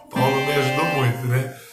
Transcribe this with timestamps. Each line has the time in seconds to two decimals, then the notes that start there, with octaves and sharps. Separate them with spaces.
0.16 C4 G4 C5 D5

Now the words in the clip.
Paulo me ajudou muito, né?